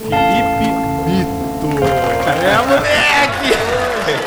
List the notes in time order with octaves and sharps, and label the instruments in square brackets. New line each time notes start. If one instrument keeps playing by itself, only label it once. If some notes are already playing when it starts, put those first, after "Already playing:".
Already playing: [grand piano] A3
[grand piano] A1 [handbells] F5 A5
[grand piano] A1
D2
C3
[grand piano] F2 [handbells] C5 F5